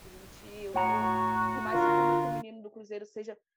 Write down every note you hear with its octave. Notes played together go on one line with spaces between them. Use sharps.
A2 F#4 C#5 F#5 A#5
D3 F4 A#4